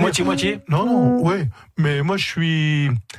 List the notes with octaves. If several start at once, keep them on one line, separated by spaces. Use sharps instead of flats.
C#4
B3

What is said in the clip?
Moitié-moitié Non, non, oui. Mais moi, je suis